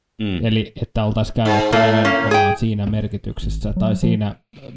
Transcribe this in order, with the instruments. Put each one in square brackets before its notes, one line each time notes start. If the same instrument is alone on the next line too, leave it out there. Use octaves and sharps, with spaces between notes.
[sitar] G#2
[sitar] A2 [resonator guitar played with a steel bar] A3 A#3
[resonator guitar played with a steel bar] A#3 C#4
G#4 G5
[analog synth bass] G#1
D#1
F#3
F3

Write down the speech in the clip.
Mm. Eli että oltaisiin käytetty nimenomaan siinä merkityksessä tai siinä